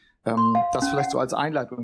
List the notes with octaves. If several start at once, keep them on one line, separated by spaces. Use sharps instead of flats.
C6
F5
C#4
F#5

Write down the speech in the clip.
Ähm, das vielleicht so als Einleitung.